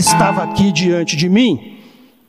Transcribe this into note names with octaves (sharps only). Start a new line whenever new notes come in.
E3 G#3 A5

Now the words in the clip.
estava aqui diante de mim.